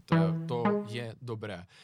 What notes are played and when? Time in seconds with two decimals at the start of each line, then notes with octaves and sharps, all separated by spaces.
0.12 E3
0.65 G#3